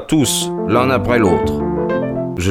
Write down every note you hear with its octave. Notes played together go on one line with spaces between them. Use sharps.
F3 F4
F3
A3
G2
G1
G2
A3 A4
D2
F3
A3 B4
C5
C3
D5
F3 E5